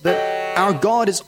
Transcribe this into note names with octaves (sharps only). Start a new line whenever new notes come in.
F#3 G4 A4 D#5 G5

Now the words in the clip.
that our God is